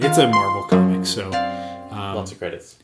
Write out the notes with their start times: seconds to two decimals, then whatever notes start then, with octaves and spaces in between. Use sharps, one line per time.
0.01 D#3 F4 F5
0.33 C6
0.72 F#2 F3
1.32 C4 D5 F5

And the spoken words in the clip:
It's a Marvel comic, so Lots of credits.